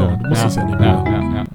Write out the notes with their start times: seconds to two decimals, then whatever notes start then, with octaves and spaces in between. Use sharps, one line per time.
0.09 F#3
0.24 D3
0.31 B3
0.41 F#3 C#4
0.58 E2 E4
0.73 C#3
0.79 E4
0.84 F#4
0.89 E2
1.06 G#3 E4
1.21 B3